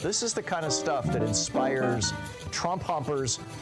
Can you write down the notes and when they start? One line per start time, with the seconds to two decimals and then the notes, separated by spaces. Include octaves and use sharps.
0.66 D#4 G4 C#5
1.05 D#2 C#3 F#3 F5
1.20 E3 D4 B4 E5
1.54 A3 C4 D4 F#4 B4
1.81 G#3 C4 F4 D#5 F5 G5
2.02 D#2 G#2 A#5 F#6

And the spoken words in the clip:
This is the kind of stuff that inspires Trump humpers